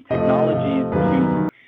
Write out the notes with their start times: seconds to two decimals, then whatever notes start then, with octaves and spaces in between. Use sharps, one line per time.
0.10 C3 F3 A3 D#5
0.52 C3 F3 A3
0.92 F#2 D#3 G3 A#3 B4
1.34 D#3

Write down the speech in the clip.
technologies to